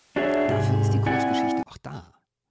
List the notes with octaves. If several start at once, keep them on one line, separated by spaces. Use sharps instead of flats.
D4 F#4 G#4 C#5 D#5 E5
G#2 C3 G4 G#4
C4 E4 D5 F#5 G#5